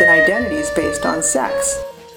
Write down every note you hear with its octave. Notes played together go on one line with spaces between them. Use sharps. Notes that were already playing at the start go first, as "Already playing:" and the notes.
Already playing: D#5
D5
C#5
C#5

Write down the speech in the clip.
and identities based on sex.